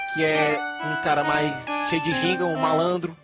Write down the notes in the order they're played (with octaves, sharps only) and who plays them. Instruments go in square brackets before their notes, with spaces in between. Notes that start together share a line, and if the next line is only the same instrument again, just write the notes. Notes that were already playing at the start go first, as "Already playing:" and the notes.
Already playing: [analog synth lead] G5
[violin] D4 [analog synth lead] G5
[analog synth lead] F#5
F5
F#5
[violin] E4
D#4
[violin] D4 [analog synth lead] G#5
[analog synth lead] A5
[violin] C4 [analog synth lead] G#5
[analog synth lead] F#5
G5
[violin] C4 [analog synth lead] E5